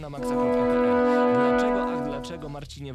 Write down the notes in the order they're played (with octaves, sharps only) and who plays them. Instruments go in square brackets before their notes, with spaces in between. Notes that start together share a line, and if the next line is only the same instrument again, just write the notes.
[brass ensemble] B3 D4 E4